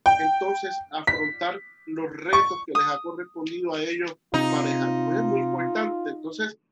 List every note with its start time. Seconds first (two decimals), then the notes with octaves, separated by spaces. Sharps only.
0.06 G5
1.07 B6
2.33 C#6
2.75 D#6
4.34 C3 D#4 F4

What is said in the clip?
entonces afrontar los retos que les ha correspondido a ellos manejar? Pues es muy importante. Entonces,